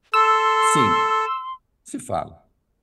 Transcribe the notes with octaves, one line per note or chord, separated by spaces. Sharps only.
A4 C6 E6